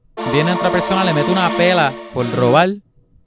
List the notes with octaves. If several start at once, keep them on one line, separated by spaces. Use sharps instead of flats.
A3 F4 D5 A#5 C#6
F#3 D#4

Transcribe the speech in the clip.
viene otra persona, le mete una pela por robar.